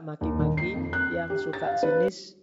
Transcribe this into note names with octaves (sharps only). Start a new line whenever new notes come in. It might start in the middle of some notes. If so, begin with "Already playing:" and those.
D#2
D#3
C7
F2
F#6
G4
A6
F5
B4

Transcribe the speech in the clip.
maki-maki, yang suka sinis,